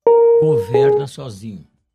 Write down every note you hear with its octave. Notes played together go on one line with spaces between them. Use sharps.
A#4
G#4